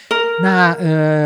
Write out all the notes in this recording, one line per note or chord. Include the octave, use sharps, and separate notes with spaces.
A#4